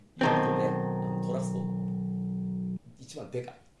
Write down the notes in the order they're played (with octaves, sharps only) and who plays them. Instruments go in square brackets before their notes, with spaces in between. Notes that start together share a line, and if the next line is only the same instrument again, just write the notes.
[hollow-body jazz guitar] B1 D#3 C4